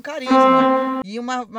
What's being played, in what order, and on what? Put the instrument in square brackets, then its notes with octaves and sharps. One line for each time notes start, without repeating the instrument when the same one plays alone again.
[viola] C4